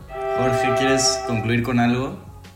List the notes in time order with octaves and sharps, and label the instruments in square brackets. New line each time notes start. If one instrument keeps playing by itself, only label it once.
[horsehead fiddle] G4 E5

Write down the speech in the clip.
Jorge, ¿quieres concluir con algo?